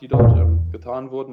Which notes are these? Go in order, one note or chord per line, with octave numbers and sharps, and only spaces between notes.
C3
A2
E2